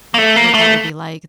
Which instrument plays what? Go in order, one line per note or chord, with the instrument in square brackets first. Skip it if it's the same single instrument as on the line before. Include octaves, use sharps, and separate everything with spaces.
[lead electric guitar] A#3
A3
A#3
A3